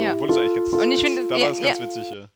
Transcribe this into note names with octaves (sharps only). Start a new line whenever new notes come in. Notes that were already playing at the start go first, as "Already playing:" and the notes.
Already playing: E4 G4
F4 A4
F4 A4